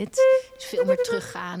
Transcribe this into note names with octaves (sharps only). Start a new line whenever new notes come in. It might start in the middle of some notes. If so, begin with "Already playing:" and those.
C5
B4
C5
B4
A#4